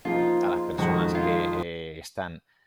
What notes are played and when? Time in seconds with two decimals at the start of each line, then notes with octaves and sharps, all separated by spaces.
0.05 F3 A#3 D#4 F4 G#4
0.78 F2 D#3 G#3 F#4
1.15 F4